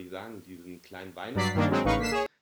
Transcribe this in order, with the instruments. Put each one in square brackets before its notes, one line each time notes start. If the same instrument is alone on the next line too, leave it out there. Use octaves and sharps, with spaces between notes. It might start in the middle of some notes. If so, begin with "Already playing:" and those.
[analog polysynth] G2 F#3 D5 B6 C7
G2 D#3 A#3 D4
F#3 G#3 C4
A1 D#4 B4 F5 C#6
A#3 B6 C7 E7
G#4 C#5